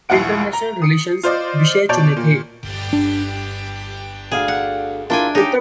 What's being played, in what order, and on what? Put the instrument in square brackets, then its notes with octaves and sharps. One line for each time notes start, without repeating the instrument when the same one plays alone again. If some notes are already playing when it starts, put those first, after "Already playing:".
[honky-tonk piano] A#1 D#2 E4 F#5 D7
A#5
D#6 C7 C#7
F4 C5 D5 D#5
B2 C#5 D5 A5 G6 D7
A#2
[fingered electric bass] D4
[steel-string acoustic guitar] D2 D3 F5 [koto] G#4
[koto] F#5
[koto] D4 G5 G#5 [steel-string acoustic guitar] E4 F4 A#4
[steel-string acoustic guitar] C#4 [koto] D#4 G4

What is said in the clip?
इंटरनेशनल रिलेशंस विषय चुने थे। उत्तर